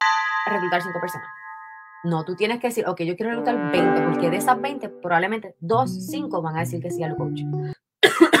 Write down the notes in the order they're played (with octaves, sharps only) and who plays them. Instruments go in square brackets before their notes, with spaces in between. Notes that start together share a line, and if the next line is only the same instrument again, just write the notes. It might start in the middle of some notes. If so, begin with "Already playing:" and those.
[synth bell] A5 C6 D#6 G#6 A#6 B6
[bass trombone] D3
[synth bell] B3 G4 B4
[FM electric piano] B2
F#3
D#4
B2
F4
F#5
D3
F#4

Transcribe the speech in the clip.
reclutar cinco personas. No, tú tienes que decir, ok, yo quiero reclutar 20, porque de esas 20, probablemente dos, cinco van a decir que sí al coach.